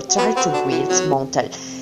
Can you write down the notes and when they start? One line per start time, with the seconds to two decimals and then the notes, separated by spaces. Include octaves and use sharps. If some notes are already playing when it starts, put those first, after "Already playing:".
0.09 F#4
0.18 B3
0.36 C4 F#4
0.54 D4
0.71 E3
0.89 F#3